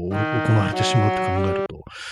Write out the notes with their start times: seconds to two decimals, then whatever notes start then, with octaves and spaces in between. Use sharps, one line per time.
0.13 D#3
0.75 F#3
1.36 G3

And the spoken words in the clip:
う、行われてしまうって考えると、